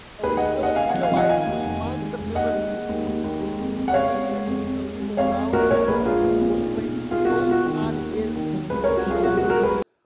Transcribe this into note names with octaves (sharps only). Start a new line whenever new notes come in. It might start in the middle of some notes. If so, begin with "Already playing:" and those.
D#2 G#4 B4
D#2 D#5 F#5
D#2 D#5 F#5
C#3 F5 G#5
F3 D#5 F#5
F5 G#5
F3
D#5 F#5
D#3 F5 G#5
D#2
F1
D#3
G#3
F1
D#2 D#5 F#5
G#3
G#3
D#2
D#2
D#2
G#3
F2
F2
F#5
C#3 C#5 F5
G#3
G#3
F2
F2
G#3
G#3
F2 C#5 F5
F2
A#1 F#4 A#4
A#1 A#4 C#5
A#1 G#4 B4
G#3 F4 G#4
A#1
A#2
B1
B1
B2
B1 F4 G#4
B2 F#4
F4
B2 F#4
D#3
D#2
D#2
D#2
D#3
F#3
C#2 G#4 B4
C#2 A#4 C#5
F#4
F#3 F4 G#4
B2 F#4
F#4
C#2
F#4 A#4
F#3 G#4 B4